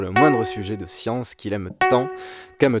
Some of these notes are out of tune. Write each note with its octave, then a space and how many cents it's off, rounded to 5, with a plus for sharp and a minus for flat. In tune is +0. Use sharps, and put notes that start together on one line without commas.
F#4 +10
F#4 +15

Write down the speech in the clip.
le moindre sujet de science qu'il aime tant, qu'aime